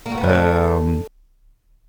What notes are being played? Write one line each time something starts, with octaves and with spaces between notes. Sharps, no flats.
A#3
F#4
B3
D3
A3